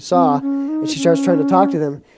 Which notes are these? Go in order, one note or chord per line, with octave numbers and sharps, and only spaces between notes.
C4
C#4
D#4
C#4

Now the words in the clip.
saw. And she starts trying to talk to them.